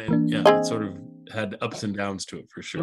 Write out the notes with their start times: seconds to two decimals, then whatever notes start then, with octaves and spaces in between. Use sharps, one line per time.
0.08 E3 A#3 D4
0.46 C4 G#4 D#5